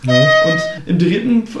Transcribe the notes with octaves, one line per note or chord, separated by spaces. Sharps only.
D#5